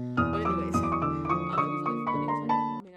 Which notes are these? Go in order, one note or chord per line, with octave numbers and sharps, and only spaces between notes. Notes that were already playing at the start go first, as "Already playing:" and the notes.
Already playing: B2
E2 D#6 F6
D#6
F#3 D6 E6
E2 D#6
D6
C#6 D#6
D3 D6 E6
D6
F3 C#6 D#6
E6
D3 C#6 D#6
A#3 C#6 D#6
B5 C#6
D3
A#5 C6
A#3
A5 B5